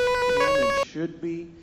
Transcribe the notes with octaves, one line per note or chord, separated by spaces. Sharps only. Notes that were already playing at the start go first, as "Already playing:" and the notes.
Already playing: B4
C#5